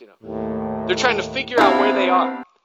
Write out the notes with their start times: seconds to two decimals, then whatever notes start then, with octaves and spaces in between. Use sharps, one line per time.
0.24 D#2 A2
1.58 C3 B3 C4 D4 E4 G4 F5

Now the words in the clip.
you know. They're trying to figure out where they are.